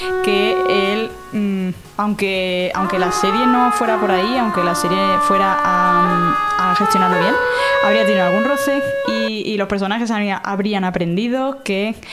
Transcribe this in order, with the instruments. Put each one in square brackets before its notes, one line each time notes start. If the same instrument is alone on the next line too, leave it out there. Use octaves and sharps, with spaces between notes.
[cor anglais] F#4
D4
F4
F#4
G#4
G#4
A4
G#4
G#4
F#4
F4
F#4
F4
D4
G#4
A4
C#5
B4
C#5
B4
C#5